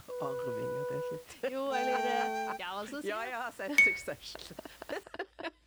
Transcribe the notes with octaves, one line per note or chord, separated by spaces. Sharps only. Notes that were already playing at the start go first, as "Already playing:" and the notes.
B4
A3 G5
C#7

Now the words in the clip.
Arvinger, det er fint. jo, eller eh, Ja, altså si Ja, jeg har sett Succession.